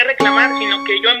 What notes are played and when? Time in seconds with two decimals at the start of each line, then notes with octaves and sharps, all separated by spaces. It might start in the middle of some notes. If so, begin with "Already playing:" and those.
0.20 C#4 C#6